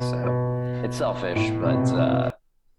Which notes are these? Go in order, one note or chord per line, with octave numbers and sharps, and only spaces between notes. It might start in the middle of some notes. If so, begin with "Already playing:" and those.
Already playing: B2
B2
A2
C3
B2
C3
B2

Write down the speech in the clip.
So it's selfish, but, uh,